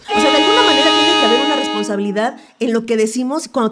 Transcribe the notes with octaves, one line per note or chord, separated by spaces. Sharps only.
D#4 G#4